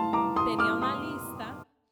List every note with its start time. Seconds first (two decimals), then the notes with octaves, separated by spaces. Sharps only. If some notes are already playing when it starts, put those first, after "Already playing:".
Already playing: F5 A5 C6
0.13 A#5 D6
0.36 C6 D#6
0.59 D6 F6
0.82 C6 D#6